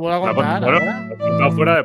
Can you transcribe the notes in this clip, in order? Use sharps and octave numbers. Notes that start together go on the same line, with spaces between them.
A2 F#3 D5
E5
A2 E3 D5